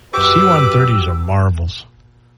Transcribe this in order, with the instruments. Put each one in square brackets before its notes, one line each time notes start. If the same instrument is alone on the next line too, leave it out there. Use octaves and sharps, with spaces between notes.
[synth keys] F#2 F#4 G4 [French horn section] B4 [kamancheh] D6 [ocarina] E6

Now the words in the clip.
C-130s are marvels.